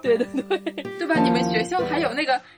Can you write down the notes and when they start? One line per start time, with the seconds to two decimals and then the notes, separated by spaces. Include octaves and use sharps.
0.05 G3
0.85 G4
1.15 D#2 F3 C#4 E4 A5
1.79 E2 G3 B4